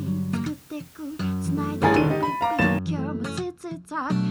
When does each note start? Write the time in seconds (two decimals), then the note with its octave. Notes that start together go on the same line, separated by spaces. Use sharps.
1.83 A1 G2 G#4 G#5 A#5 A6
1.95 E1 D3 D#3 D#7
2.10 D#4 G4
2.23 B5
2.41 F5 A#5 D6
2.59 B1 D#3 A#3 A6 E7